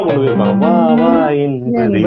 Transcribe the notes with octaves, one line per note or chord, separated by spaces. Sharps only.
B2 C#5
A#4
G3
A#4
A#3 A#4
A#3
B4
E4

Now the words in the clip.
கொண்டு போயிருப்பாங்க வா வா என்பதை